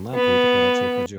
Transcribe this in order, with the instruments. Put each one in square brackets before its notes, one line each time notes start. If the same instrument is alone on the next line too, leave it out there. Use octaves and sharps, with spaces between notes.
[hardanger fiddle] B3